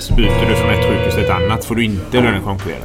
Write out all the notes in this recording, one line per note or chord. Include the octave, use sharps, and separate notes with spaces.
E2 A#2 A#3 B4 C#5